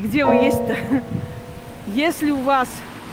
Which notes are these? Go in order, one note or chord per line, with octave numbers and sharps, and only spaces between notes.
A#3 B4 C#5 E5 G5 A#5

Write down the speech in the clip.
Где вы есть-то? Если у вас